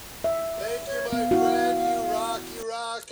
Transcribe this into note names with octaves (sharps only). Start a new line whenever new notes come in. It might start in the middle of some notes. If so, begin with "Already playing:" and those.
E5
C#5
B3 F5
E4 F#4